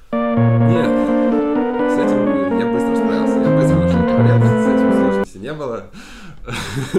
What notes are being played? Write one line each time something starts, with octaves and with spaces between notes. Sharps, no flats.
A#3 D5
A#2 C#5
A#3 C#5
B4
D4 C5
A#3 C5
D4 A4
B3 A#4
A#4
D4 B4
B4
G#3 C5
C#4 C#5
A#3 A#4
C#4
A3
C4
D#3 C5
F2 C5
A#3 B4
C5
A#2 B4
A3 B4
C4
G3